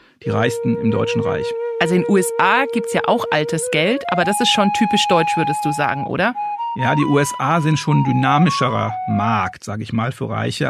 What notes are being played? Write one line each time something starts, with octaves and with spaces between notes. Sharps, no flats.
A#4
B4
C#5
F5
G#5
G#5
A#5
A#5
C#6
B5
C#6
B5
B5
A#5
G#5
F#5
C#6
B5
F#5
F5
F#5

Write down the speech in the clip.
die reichsten im Deutschen Reich. Also in den USA gibt's ja auch altes Geld, aber das ist schon typisch deutsch, würdest du sagen, oder? Ja, die USA sind schon ein dynamischerer Markt, sage ich mal, für Reiche.